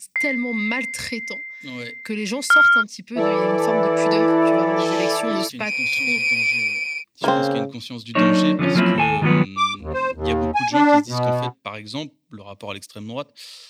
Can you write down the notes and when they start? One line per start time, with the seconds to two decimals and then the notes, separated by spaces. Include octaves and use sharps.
0.16 C7
2.50 F6
3.16 E3 E4 A4 D5
5.62 D7 D#7
7.24 C#3 A#3 C4
8.15 F#3 A#3 D4 D#4 C#5
8.59 D3 F3 G3 C#4
8.75 F3 F#3 A#3 C4 C#4 E4
8.96 D#2 A4 G#5
9.22 D#3 F3 F#3 G#3 B3
9.57 D6
9.81 D#2
9.93 C5
10.15 D#2
10.55 G#5
10.73 D4
11.08 B2